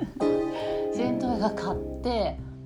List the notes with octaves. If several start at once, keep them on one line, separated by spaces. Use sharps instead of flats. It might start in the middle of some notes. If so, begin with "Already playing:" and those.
D4 E4 G#4 C5 D#5 G5